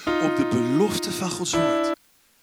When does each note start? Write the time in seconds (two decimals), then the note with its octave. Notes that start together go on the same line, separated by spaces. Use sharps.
0.07 D#4 F4
1.53 D4 E4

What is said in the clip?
op de belofte van Gods woord.